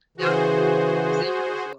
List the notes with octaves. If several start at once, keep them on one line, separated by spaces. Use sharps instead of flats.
C#3 E3 F#4 G#4 C5